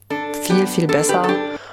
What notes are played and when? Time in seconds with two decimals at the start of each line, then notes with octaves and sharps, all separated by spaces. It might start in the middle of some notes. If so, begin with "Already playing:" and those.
0.10 D4 A4
0.50 B3 G4
0.89 D4 A4
1.09 G4 B4
1.24 A4
1.29 D4 G4